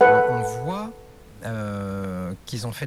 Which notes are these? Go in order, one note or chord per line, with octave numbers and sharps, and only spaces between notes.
A4 B4 F#5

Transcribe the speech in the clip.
euh, on voit euh, qu'ils ont fait